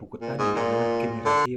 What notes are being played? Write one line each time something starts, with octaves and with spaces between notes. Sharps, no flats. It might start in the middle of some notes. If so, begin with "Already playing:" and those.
A#2
G#2
A#2
D3